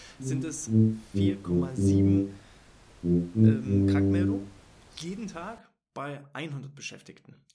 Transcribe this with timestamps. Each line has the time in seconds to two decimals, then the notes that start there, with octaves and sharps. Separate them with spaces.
0.21 C3
0.68 A2
1.15 G2
1.47 F2
1.78 G2
3.04 F2
3.36 A2
3.67 G2